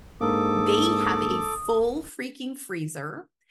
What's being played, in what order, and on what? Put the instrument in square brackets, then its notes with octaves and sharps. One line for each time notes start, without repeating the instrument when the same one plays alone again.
[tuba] G#2 [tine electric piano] A#3 D4 A#4 [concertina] A4 D6 [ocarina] D#6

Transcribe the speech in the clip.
They have a full freaking freezer,